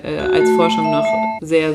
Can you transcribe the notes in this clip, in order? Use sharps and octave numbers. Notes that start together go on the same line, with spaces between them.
F#4
A3
A3
E5
A3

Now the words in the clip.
äh, als Forschung noch sehr,